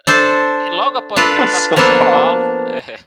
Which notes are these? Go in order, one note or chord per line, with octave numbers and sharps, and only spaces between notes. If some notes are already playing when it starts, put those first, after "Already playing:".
D4 A4 C5
D4 F4 A4 B4
F3 A#3 B3 D4 A4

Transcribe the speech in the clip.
Logo após ultrapassar o São São Paulo. Paulo. é,